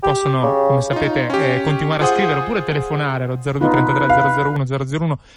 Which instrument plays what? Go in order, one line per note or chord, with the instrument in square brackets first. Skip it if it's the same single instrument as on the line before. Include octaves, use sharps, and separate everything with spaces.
[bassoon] G4
C#3
[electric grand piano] D#4 F4
C#4 G4
F4 G#4 C5 F#5 D#6
[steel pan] B3 D#4 F4 [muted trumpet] B4
[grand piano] F5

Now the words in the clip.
possono, come sapete, eh, continuare a scrivere oppure telefonare allo 02 33 001 001